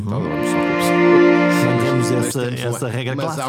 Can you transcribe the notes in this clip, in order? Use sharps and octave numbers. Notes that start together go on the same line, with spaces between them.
F3 A#3 D4 F4